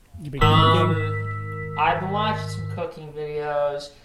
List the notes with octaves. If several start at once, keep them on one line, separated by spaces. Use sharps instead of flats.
G#2 D#3 A#4 E6 B6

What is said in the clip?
You been cooking? Um, I've been watching some cooking videos.